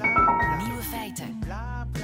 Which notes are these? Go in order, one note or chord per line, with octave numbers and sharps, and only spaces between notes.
C#7
E6
A#5
A#6